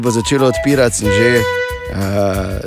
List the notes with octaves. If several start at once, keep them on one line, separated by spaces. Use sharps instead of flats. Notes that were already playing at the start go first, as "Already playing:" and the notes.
B5
A#5
B5
G#5
E5
B4